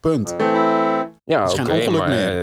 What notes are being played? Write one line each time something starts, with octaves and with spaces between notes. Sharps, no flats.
F2
E3 A3 C4
E4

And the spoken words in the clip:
Punt. Ja, is oké, geen ongeluk maar meer.